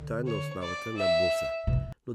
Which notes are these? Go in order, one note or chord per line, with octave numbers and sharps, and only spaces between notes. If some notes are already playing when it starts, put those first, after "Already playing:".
Already playing: D3
C#5
D5
E5
B2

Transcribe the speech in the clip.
той е на основата на блуса. Но